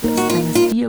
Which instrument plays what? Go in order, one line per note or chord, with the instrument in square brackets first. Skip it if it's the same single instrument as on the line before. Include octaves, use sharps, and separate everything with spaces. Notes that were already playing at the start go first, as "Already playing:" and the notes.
[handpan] A#3 D#4 A#4
[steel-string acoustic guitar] F#4
F4
F4